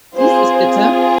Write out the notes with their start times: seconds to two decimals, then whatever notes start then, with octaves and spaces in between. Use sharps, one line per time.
0.15 C4 F4 G#4 C5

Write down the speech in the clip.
lies es bitte,